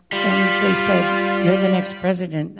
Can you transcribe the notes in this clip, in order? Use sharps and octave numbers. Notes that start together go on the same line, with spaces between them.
G3 F4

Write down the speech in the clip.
and they said, You're the next president.